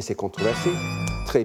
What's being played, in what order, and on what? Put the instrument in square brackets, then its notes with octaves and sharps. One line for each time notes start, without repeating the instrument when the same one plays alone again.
[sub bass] E3 [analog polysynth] F#4 B4 E5
[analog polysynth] G#1 D6 D#7
[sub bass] G1